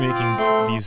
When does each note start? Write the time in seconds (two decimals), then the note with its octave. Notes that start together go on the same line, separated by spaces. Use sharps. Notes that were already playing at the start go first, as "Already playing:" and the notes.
Already playing: F4
0.08 C4
0.15 D6
0.38 A3 C6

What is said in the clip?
making these